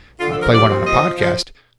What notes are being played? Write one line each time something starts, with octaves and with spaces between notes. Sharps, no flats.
D3 F4
A4
F3
A#4
D#2 D5
C4
F3 D#5
F3
F3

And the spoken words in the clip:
I play one on a podcast.